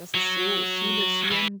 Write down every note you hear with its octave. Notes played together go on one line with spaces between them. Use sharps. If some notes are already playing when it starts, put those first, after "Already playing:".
F#3
E3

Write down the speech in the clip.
dass es so viele Firmen